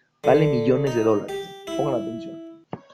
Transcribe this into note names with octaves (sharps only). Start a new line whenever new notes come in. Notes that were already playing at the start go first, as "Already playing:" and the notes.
D3
D#4
G4
E4